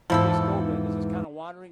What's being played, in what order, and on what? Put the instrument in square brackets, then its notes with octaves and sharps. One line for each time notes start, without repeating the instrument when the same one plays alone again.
[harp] E2 G#2 D6 [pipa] F3 E4 A4